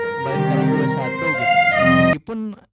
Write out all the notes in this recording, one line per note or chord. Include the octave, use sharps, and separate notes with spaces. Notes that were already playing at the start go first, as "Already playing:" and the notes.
Already playing: A#4
C3 D#3 G3 G4
A#4
C5
F5
F2 C3 G3 C4 D#5